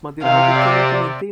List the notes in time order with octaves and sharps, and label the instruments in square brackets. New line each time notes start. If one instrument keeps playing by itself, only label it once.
[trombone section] C3 [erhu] F5
[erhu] D5